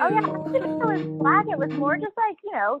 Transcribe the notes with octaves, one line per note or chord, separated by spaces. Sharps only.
D#3
D#4
D#4
D#4
D#3
D#3
D#3
D#3
D#3
D4